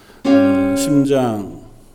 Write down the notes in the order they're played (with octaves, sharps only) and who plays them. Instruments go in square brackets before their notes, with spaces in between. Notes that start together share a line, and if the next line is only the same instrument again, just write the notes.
[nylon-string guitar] C4 C#4 F4 G4 C#5 F5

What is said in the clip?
어, 심장